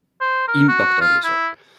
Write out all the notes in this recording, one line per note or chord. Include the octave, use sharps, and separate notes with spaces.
C5
A#4
F#4
F4
E4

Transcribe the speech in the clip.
インパクトあるでしょ。